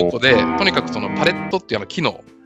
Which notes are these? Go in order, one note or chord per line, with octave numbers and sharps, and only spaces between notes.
E2 C3
E2
G2 D#3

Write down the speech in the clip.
倉庫で、とにかくそのパレットっていうあの木の、